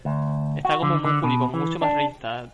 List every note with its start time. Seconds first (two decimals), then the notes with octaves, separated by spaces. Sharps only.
0.05 D2
0.65 F#4
0.82 D3
1.05 D3
1.24 B2
1.54 E3
1.82 D4